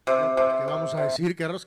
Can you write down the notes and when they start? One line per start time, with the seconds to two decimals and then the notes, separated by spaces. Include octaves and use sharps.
0.07 C3
0.37 C3
0.68 C3
0.97 C3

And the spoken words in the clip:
No, pues, ¿qué vamos a decir, Carlos?